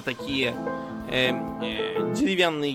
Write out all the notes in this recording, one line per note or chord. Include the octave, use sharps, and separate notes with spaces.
A2 B4
C5
E3 A3 C4
C5
A2
E3 A3 C4
A2 B4
A4
F3 G#3 A4